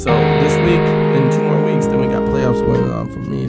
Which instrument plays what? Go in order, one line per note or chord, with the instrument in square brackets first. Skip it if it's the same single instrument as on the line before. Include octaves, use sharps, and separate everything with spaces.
[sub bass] D#3 [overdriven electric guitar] G#3 F#4 [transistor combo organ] A#4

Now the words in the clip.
So this week and two more weeks, then we got playoffs going on for me.